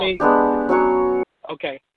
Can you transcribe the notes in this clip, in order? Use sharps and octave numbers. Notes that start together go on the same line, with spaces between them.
G#3 B3 D4 G4
F#3 C#4 F#4 C#5